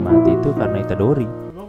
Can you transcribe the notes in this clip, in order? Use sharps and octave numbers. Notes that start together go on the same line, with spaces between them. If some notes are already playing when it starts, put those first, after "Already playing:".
Already playing: A#2 F3
E4
F#4
D#4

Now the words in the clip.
mati itu karena Itadori. Kalau